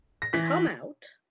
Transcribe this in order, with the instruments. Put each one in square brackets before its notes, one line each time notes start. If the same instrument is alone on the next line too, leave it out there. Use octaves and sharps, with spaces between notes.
[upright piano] A#6
E3 B6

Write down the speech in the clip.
Come out